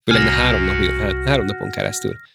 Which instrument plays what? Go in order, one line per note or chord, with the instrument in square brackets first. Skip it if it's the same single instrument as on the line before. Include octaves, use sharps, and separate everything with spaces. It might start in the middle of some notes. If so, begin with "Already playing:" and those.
[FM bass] C2 [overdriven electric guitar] F#4 G#5 [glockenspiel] F6 A#6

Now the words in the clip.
Főleg ne három, napi, hát, három napon keresztül.